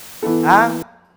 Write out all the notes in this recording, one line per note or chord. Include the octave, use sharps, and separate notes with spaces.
E3 B3 E4 A4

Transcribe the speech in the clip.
đó